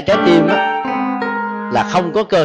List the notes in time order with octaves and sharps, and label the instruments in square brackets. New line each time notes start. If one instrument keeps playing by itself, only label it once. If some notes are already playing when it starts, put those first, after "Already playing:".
[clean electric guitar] G3 A3 D4 [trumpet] G4
[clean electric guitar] A4 A5 A#5 [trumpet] G5
[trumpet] G#3 [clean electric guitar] B3 C4
[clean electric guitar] A#4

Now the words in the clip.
trái tim á, là không có cơ